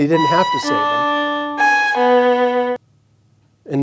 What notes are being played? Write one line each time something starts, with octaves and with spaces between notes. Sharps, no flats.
B5
D4
G#5
B3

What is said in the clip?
he didn't have to save him. And